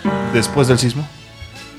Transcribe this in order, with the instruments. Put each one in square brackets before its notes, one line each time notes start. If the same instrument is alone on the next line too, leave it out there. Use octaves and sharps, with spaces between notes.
[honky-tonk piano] F#1 G3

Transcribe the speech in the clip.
después del sismo.